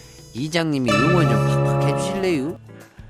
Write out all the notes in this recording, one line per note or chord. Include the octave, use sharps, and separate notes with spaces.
C#2 D5 E6
C#3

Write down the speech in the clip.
이장님이 응원 좀 팍팍 해주실래요?